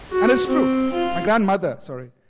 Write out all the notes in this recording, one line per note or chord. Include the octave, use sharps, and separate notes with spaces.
F#4
C4
F4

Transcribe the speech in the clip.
And it's true. My grandmother, sorry.